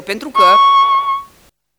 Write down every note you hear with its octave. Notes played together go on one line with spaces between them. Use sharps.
C#6